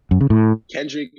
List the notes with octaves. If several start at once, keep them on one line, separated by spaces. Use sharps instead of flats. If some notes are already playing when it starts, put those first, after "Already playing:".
F#2
C#3
A2